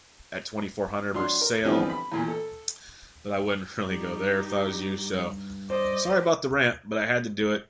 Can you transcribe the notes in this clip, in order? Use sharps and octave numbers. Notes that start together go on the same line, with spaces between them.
F#3 D4 C6
A#4
D3 E3 F3 G3 B3 C4
B5
E2 A#2
A4
G2 G3 D#4
C5 D5 D#5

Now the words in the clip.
at 2,400 versus Sale, but I wouldn't really go there if I was you. So sorry about the rant, but I had to do it.